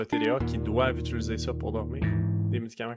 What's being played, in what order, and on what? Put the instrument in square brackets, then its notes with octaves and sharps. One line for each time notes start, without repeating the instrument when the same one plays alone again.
[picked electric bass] D4
D#2 A#2
[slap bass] G#2 E3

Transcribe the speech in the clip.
le TDA qui doivent utiliser ça pour dormir? Des médicaments